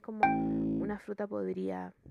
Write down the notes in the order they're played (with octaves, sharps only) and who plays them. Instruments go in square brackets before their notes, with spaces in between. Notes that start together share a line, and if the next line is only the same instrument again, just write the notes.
[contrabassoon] A1 [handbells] G5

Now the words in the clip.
como una fruta podría